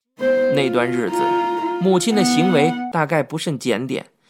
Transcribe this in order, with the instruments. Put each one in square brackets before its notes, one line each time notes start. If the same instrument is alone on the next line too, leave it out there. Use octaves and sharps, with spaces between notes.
[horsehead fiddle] B3 C5
F4
F4 A#5
F4
B3 F#5